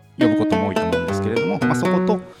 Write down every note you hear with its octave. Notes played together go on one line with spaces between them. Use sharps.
D#4
A3
A3
B4
G2
A#4
B2
F#3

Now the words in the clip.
呼ぶことも多いと思うんですけれども、まあ、そこと,、